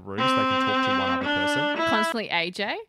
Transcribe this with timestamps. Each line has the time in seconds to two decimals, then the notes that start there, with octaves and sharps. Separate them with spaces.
0.18 C4
1.23 D4
1.77 E4